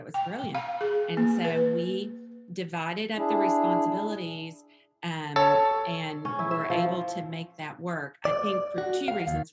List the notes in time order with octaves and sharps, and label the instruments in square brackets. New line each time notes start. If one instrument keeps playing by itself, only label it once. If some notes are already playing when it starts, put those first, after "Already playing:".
[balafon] G5
F5
G#4
A#3
B4
[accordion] D4 E4 G#4
[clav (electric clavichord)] A4 [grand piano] C#5
[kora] C#4
E4
E5
F3
[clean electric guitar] D5
F#4
F5
D#2